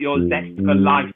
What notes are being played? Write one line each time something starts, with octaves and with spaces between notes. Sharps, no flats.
F2
G2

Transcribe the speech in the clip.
your zest for life